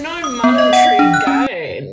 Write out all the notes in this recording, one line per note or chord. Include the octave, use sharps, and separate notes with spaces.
D#6
B3
D#5
F#5
D4
F#6
C#4